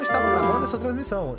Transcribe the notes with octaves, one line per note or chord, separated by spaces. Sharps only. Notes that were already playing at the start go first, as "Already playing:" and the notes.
Already playing: G3 D5
A#3 F5
A3
G3 G4
E3
F3 E4
G3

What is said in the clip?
estava gravando essa transmissão.